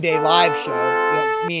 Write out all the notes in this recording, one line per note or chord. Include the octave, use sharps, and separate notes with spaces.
B3 D4 F4 A4
G#3 C4 F4 A4